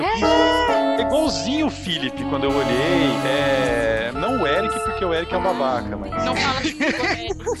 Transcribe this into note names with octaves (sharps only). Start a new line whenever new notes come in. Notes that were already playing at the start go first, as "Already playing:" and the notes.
D#4 G#4 A#4 E5
C#4 C#5 E5 F5 A5
C#4 D4
C#3 G#4 E5
A4 F5 E6
B3 D4 F4 A4 A#4
G#2
F#3 A#3 E4 E5
A#3 C#4 G4 A4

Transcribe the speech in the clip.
O príncipe é igualzinho o Philip quando eu olhei. É, não o Eric, porque o Eric é um babaca, mas. Não fala Eric.